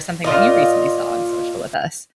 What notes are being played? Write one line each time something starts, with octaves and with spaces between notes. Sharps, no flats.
A#2 F4 D#5